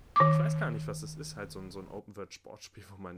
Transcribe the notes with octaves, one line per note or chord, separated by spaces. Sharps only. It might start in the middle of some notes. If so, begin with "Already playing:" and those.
D#3 D6